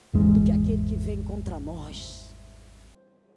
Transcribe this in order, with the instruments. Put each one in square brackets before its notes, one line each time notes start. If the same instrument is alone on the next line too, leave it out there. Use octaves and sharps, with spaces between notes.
[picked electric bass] G#1 E2 G#3